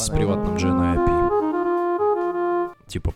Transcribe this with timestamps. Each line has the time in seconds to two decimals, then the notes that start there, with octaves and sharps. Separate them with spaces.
0.10 D#3
0.26 G#3
0.61 C4
0.95 F4
1.30 G#4
1.41 D#4
1.52 F4
1.64 F4
1.99 G#4
2.15 F4
2.33 F4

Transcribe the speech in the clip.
с приватным GNI API. Типа